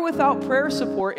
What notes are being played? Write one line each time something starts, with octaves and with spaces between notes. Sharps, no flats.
F#2 D#3 G#3 C#4 G#4
F#2 D#3 G#3 C#4 G#4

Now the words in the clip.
without prayer support